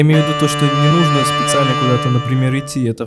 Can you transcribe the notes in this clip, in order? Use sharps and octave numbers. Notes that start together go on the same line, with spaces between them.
D3 D5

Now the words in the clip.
имею в виду то, что не нужно специально куда-то, например, идти. Это